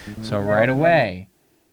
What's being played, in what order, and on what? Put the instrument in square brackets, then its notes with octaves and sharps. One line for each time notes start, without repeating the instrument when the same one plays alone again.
[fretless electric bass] G#2
A2
C3
C#3
[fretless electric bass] C3 D#3 [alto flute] D#5
[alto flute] C#5
C5
[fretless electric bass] C3 D#3
[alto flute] D#5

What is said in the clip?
So, right away,